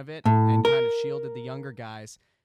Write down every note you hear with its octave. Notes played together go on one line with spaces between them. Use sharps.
A2
A#4